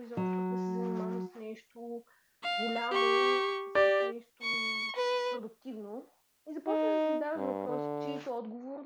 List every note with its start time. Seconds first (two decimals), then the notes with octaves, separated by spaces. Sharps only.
0.17 F#3
2.43 F5
2.91 G4 C#6
3.75 G4 D5
4.42 C#6
4.96 B4
6.67 D#4
7.36 G2
7.68 D3